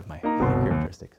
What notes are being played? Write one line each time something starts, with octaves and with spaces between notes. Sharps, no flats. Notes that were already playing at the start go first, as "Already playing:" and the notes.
A#3 D#4 A#5
G1 C2 B2 F#4 C6
D#2